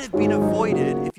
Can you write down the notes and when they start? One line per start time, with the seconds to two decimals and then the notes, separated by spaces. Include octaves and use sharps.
0.13 G#2 D#3 G#3 F#4 C#5
0.41 F#3 D#4 G#4 D#5
0.70 C#3 A#3 F#4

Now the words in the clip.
have been avoided if